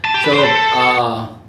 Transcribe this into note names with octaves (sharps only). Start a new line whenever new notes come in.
A5
G4
B4
C5
A4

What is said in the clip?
So uh,